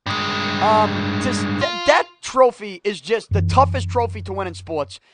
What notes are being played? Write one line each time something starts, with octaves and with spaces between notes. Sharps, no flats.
G2 G#3
F4
F#2 E3